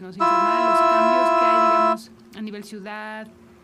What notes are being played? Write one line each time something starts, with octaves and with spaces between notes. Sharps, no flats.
E4 F4 E5 E6